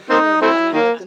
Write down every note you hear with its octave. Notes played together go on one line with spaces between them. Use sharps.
A#3 C4 D#4
A3 C4 E4
D#3 A#3